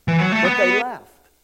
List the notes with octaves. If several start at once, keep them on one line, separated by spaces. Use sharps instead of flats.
E3
F#3
A3
B3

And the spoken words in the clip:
but they left.